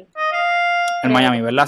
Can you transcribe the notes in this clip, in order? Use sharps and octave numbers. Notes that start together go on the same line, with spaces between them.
D#5
F5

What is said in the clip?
En Creo. Miami, ¿verdad?